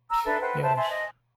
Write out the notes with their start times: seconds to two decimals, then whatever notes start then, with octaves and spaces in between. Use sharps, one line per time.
0.10 A#5 E6 F6
0.26 D4 A4 B4 E5
0.41 B4 C5 F#5 G5
0.62 C5 E5 G5 A5
0.76 E5 G#5 A5 C6
0.90 D#5